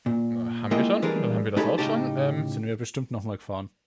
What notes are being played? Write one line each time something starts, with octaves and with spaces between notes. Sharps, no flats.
A#2
G#3 A#3 E4 F4 D#5 G5
E3 G3 G#3 D4 G#4 A#4
G#3 D#4 G4 A4 B4 C#5
A2 C#3 D#4 G4 A5